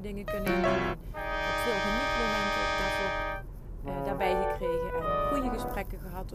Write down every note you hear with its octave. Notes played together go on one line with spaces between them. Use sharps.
D#5
F#3 F4 F#4 G5
C2 C#5 E5
D#4 G#4 D5 G5
C#3
F#4 A4 B4 D5 G5
B4
D3 F#3 G#3 D5 D#5
C#2 A#2 D#3 B3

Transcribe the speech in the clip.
dingen kunnen gaan doen. En ik heb veel genietmomenten daarvoor, daarbij gekregen en goede gesprekken gehad